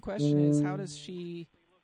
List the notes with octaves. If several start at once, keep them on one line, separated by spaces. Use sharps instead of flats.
D3